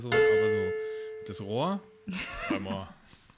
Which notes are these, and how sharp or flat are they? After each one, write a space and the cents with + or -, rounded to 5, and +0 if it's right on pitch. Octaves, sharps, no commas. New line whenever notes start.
A4 -20 F5 +0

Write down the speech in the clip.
sowas, aber so das Rohr. Einmal,